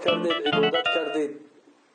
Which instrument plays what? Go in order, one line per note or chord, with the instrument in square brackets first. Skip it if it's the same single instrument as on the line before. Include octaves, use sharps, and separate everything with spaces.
[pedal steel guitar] D4 D5 E5
F3 A3
D5 E5
F#5
D3 F3 A3 C#4 D#5 F5
E5 F#5
E5 F#5
D#5 F5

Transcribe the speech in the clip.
کردید عبادت کردید.